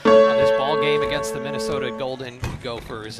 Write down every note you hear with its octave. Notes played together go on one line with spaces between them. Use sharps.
A3 C#5